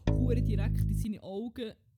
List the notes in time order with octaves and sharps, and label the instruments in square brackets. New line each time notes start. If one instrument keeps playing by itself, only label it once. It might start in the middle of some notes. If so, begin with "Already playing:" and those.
[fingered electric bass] G#1